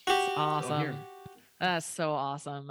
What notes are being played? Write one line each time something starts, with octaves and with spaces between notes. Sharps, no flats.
F#4 G4